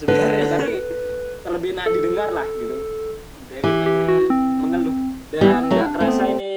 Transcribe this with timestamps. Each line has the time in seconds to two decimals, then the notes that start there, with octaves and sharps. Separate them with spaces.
0.08 D3 B4
1.86 A4
3.64 E3 G4
3.86 G4
4.08 F#4
4.30 C4
5.41 E3 G3 B3
5.54 B3
5.63 C4
5.71 F#3 A3
5.81 E4
5.86 D4
6.00 A3 C4
6.08 B3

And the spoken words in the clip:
sebenarnya tapi lebih enak didengar lah gitu Daripada mengeluh. dan nggak kerasa ini